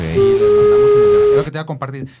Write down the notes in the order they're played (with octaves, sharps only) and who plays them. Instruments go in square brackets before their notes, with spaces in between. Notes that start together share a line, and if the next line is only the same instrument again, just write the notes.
[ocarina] G4
G#4